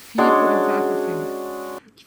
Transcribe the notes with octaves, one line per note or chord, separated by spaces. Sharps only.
G#3 C#4 D4 F#4